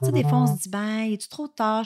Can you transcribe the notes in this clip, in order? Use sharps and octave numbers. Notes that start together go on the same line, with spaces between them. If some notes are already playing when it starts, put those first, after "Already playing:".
C3
B2
D3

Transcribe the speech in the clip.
Tu sais, des fois, on se dit, ben, es-tu trop tard?